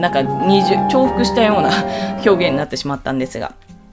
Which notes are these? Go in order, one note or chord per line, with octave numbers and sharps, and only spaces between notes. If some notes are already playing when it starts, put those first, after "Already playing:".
Already playing: C#3 G3 A#3 F4 G#5
C#3 G#5
G#5
G5
G3 A#3 F4 G5
G#5
G3 A#5
A#3 C#4 E4 G5
F5
C#5
G3 E5
C#5
A#3 C#4 E4 C#5
C5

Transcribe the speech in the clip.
なんか二重、重複したような表現になってしまったんですが。